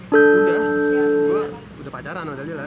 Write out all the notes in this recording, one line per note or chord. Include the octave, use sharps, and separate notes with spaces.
D4 A4 G6